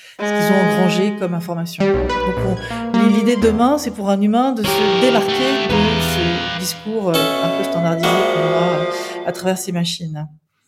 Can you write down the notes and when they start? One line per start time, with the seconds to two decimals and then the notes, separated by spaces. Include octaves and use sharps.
0.19 G#3
1.80 G3
1.94 B1
2.09 B4
2.37 A#1
2.57 G#6
2.70 A#3
2.94 A#3
3.09 D6
3.28 C6
3.41 E2
4.64 E3 G4 A#4 C#5
5.28 A3 F#4
5.70 E2 E3 B4 F5 A#5
7.14 B2 C#4 A4 E5
8.03 F3 G3 G#3 A#3 F#4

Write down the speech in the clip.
ce qu'ils ont engrangé comme information. Donc l'idée de demain, c'est pour un humain de se démarquer de ce discours euh, un peu standardisé qu'on aura euh, à travers ces machines.